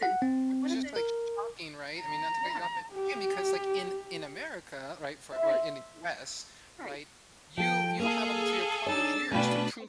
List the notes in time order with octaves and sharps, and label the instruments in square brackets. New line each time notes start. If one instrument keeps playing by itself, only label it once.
[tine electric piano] F#5
C4
A#4
[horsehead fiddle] A#5
G4
[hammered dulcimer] E5 C6
[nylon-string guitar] F3 A4 [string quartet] G5
[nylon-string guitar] A#3 [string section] G#4 A4 [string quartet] F5
[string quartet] D4 E6 A6 [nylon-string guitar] D#4 C#5
[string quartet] B2 A3 [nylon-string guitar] C#4 F5 G5 [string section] D4 B4